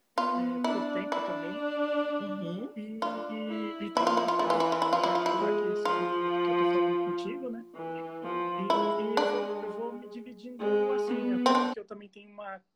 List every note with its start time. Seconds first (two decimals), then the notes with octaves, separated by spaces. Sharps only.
0.17 B3 F4
0.64 D4 E4
1.12 D4 E4
3.02 D4 F4
3.49 E4
3.96 F3 E4
4.07 F4
4.17 E4
4.28 F4
4.39 E3 E4
4.50 F4
4.60 E4
4.72 F4
4.82 E4
4.91 F3 F4
5.03 E4
5.15 F4
5.26 E4
5.39 G#3
5.85 F3 F4
7.75 E3
8.23 F3
8.70 G#3 E4
9.17 D4
10.59 G#3
11.07 B3
11.46 C4
11.55 D4